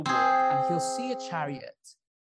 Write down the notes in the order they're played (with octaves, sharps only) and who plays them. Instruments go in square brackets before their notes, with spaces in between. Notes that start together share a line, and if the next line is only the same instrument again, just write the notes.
[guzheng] C4 G#4